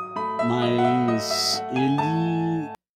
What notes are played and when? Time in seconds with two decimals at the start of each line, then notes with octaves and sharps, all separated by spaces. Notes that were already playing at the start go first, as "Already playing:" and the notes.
Already playing: F#3 D#6
0.16 A3 B5
0.39 E5
0.62 F#3 D#5
0.78 F#5
0.84 E5
1.08 A3 D#5
1.30 E5
1.53 A3 F#5
1.76 G#5
1.98 A3 A5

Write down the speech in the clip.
mas ele